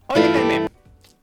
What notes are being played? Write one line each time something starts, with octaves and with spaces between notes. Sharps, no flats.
G2 E3 A3 E4 F4 A4
G4